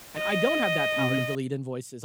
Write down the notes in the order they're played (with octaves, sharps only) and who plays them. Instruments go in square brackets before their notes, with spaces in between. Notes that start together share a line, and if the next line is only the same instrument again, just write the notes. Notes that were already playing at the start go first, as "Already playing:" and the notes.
[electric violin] D#5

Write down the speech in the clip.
And I don't have that power to Mhm. delete invoices.